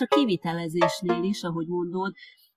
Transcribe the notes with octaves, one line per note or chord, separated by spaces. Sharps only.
G#4 C#5 B5 D#6
C#5 D#5 E5 A5 A#5 D6
A#3 F4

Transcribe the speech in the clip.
a kivitelezésnél is, ahogy mondod,